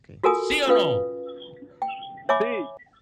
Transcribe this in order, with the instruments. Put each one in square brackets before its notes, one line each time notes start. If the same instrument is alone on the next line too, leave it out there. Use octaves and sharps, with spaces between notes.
[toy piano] F4 F#4 A4 A#4 G#5 D#6
C#4 F4 B4 F5 D#6
G5
C#5 E5 G#5 B5 D6